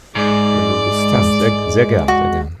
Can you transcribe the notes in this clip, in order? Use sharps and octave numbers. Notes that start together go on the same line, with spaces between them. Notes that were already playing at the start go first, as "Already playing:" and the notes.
G#2 G#3 D5
F#4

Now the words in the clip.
wenn du Lust ja, hast. Sehr, sehr gern, sehr gern.